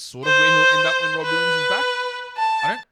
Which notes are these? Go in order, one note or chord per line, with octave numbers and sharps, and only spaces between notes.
C5
B4
A5